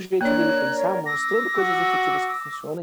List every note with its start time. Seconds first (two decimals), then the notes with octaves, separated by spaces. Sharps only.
0.21 A#3 D4 A#4 C#5 D5 F#6
1.06 D6 E6 A#6
1.57 F#4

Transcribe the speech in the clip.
jeito de ele pensar, mostrando coisas efetivas que funcionam.